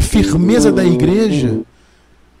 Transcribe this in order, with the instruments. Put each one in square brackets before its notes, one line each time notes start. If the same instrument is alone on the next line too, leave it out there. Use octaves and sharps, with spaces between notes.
[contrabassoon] G2
A2
D3
B2
D3
B2
A2